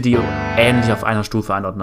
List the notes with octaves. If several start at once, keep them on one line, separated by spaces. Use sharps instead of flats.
D2 G2 A3 B3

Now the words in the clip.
die ähnlich auf einer Stufe einordnen.